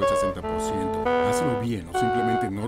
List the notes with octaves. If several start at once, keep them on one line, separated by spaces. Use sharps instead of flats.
C#5
A3
B3
F#4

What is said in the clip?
el 60%. Hazlo bien o simplemente no